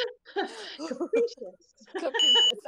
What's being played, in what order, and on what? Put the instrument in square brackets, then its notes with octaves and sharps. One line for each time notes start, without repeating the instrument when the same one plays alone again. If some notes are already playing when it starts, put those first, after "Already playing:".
[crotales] F#7